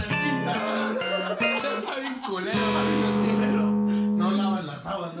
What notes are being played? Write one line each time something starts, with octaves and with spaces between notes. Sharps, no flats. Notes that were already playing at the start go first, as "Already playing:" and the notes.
C#3 F3 G#3 D5 A5
A3 G#4 C5
F#3 F5
A#3 D#5 F5
G#3 F#4 E6
G#3 B4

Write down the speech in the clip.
al quinta. Está bien culero, pinche culero. No lavan la sábana.